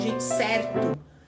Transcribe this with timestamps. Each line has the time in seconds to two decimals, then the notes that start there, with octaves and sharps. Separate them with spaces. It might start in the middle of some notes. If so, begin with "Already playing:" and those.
Already playing: B2 B3 D5
0.09 C5
0.31 E5
0.52 D5
0.74 B2 A3 C4 E5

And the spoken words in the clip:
jeito certo